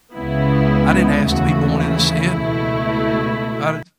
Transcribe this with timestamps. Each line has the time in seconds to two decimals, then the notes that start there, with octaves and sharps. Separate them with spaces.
0.14 C#2 C#3 G#3 B3 E4
1.28 D#2 C#3 E3 A3 F#4
1.85 E4
2.43 C#2 B2 A3